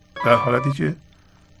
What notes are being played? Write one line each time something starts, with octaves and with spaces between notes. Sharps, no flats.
C#5 D5 B5 D6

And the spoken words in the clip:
در حالتی که